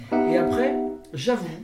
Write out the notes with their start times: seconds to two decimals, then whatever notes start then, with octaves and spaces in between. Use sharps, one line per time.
0.12 B3 D#4 G4 E5 F#5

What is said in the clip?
Et après, j'avoue,